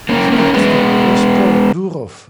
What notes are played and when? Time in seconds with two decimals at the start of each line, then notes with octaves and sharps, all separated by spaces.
0.09 A#3 C#4
0.32 A#3 C#4
0.54 G#3 B3